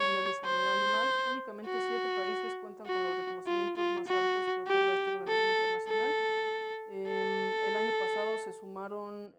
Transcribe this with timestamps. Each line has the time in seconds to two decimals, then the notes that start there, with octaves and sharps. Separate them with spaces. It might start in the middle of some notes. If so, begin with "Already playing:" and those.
Already playing: C#5
0.45 C5
1.66 F#4
2.87 F#4
3.47 F4
3.77 F4
4.07 F#4
4.67 G4
5.28 A4
5.88 A4
7.08 A4